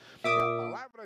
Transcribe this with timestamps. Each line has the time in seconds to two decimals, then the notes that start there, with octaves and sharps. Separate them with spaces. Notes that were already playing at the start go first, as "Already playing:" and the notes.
0.24 A#2 E5 D6 D#6